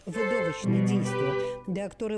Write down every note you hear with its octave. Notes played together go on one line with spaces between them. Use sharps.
A4 C5
B2 G3
G4 B4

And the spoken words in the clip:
видовищне дійство, де актори